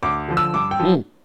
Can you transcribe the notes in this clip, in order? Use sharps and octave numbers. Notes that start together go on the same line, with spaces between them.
D2 D6
D3 F3
E6
G2 D6
G5
F3